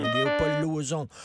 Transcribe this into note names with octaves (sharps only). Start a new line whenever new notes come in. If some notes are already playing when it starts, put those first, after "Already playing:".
D#5
D#5
D4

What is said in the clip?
y a mhm. Léopold Lozon,